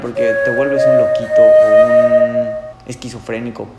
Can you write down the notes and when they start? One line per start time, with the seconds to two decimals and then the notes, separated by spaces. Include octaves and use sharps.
0.17 C#5
0.76 D#5
1.22 D#5